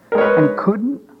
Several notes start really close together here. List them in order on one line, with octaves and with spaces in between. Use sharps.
A#4 G#3 C#5 B4